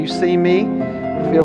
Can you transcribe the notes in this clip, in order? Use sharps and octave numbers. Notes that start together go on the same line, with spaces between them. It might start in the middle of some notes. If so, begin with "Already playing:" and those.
Already playing: F3 G#3 C4 F#5
F3 F5
G#3 C4
C3 E5
F5
D#3 F#3 A3
F#5